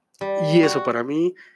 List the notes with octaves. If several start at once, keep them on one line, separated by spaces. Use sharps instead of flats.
G3
F#4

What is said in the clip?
Y eso para mí